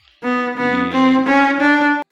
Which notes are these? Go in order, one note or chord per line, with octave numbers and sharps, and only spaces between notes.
B3
B3
C4
C#4
D4